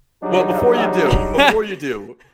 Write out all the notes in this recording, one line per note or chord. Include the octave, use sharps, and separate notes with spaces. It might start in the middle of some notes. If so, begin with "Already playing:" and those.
F#3 G3 D4 D#4 G#4